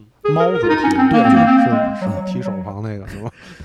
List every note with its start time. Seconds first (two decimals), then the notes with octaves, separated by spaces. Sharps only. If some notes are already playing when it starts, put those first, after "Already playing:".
0.25 G#4
0.40 A#4
0.54 A#4
0.63 F4
0.69 D#4
0.84 C#4
0.98 C4
1.13 A#3
1.25 C4
1.35 A#3
1.47 C4
1.58 A#3
1.71 G#3
2.01 F#3
2.16 F#3
2.30 F#3
2.45 F#3